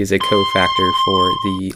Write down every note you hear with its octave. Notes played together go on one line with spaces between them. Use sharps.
C6